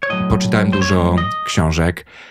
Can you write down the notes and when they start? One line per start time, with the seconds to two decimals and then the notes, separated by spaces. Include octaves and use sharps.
0.03 C#5
0.10 A2 F#3 D#5
0.73 C5
0.82 C#5
1.18 D#5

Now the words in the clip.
poczytałem dużo książek,